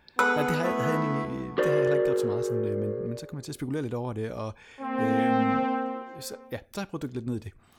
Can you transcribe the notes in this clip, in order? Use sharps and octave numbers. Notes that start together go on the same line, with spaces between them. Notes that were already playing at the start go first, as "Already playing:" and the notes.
B3 G#4 A4 B4 F#5 E6
A3 E4 E5
F#4 G#4 A#4 C5 D5
A#3 C4